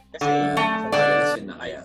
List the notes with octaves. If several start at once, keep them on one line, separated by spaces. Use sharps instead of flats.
D3
A3
D3 D4 D5